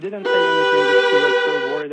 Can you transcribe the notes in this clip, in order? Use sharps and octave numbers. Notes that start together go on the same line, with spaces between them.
G4 B4